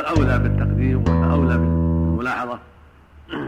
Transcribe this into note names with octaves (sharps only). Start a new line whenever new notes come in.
G1
E2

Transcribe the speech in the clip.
الأولى بالتقديم ومن أولى بالملاحظة.